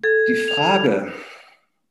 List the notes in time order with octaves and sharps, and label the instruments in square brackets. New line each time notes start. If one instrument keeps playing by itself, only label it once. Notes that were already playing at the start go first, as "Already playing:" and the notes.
[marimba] A4 [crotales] G#6
[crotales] F7